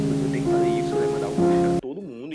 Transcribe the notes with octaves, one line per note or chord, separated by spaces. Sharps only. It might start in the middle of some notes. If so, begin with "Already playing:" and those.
Already playing: D#2 C#3 G#3
F4
G#4
F2 C#3 F3 G#3 F4